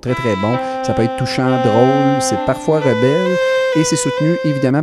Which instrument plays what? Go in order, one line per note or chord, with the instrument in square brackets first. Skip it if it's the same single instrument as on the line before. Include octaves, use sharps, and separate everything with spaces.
[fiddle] E4
C4
C4
D4
B4
C5
B4
C5